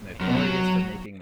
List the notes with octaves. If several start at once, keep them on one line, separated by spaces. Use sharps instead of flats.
F#2
B2
F#3